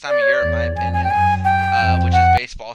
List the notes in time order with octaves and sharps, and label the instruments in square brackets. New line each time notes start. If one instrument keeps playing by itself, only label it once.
[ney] D5
C#5
D5
[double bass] E2
[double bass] F2 [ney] G#5
[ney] G#5
G5
[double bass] F#2 [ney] G#5
[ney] G5
[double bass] F2
[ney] F#5